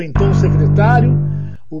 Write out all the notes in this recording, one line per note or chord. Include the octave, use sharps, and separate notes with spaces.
G1